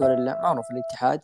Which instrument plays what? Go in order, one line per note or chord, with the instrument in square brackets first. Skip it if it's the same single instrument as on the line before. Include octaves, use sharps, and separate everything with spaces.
[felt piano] E5